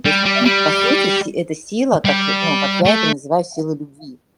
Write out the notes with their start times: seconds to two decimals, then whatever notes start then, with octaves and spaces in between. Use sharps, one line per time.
0.05 G3
0.25 G3
0.45 G3
2.05 G3
2.86 A3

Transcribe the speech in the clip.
То есть, по сути, это сила, как, ну, как я это называю, сила любви.